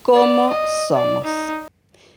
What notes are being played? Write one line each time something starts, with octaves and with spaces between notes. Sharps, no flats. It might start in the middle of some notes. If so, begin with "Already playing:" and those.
D5
D#5
D5
D#4